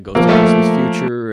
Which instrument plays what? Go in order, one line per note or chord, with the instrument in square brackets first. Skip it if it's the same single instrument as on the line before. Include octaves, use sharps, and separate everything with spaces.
[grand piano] F3 [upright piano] A#3
[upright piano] A3